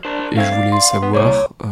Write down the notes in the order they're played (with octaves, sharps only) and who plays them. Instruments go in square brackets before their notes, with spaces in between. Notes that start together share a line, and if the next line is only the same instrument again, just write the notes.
[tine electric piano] D4 [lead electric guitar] A#4 C5
[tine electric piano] A3 C4 G#6 [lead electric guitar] F5
[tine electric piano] D5
[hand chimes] C6
[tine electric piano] B3
[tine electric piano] C2 [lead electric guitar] A#2 [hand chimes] C#5 D6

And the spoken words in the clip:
et je voulais savoir,